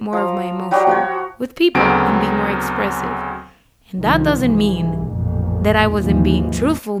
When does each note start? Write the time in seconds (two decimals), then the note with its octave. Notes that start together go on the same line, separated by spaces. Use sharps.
0.13 F3 A#5
0.71 F#3 G3 F#4 G4
0.87 F3 F#4 C#5
1.75 D2 C#3 F#3 B3 C4 D7
3.98 C2 A2 D#3 F3
4.39 C2 G#2 E3
5.08 A1 F2 A#2
5.97 D#2 G#2 E3 F3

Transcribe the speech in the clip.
more of my emotion with people and be more expressive. And that doesn't mean that I wasn't being truthful